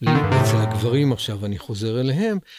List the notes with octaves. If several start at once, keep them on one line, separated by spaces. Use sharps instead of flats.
D#3
D3
G2
C3
A2